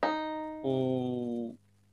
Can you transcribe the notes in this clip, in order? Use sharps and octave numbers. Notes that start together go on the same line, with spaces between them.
D#4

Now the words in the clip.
o,